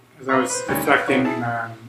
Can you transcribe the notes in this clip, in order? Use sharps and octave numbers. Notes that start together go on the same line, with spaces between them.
B4 F5 A#5 C#6
B4 C5
D2 D#3 G3 C#4
B4 F#5 G5
B3 C4 D#4 F4 F#4 C#5
E4 G#4 A5